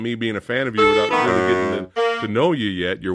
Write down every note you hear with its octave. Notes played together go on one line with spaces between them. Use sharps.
A4
D#3 A3 B3
F#2
A#3